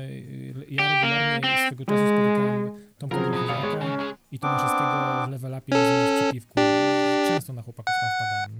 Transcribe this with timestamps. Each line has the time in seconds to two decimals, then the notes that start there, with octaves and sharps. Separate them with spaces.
0.79 G4
1.03 A#3
1.44 C4
1.87 G#3
3.11 C#3 F3 F#3 C4 G#4 A#4
3.33 D3 B3
3.49 G#1 F5 C#7 F7
3.63 G#3 G#4 C#5
3.81 C#3 C#4
3.99 C#2 G#4
4.43 B3 C4 D4 D6
5.72 C#4 A4
6.57 D4 G4
7.87 F#5